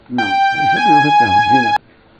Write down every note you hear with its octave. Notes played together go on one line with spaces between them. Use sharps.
G5
G#5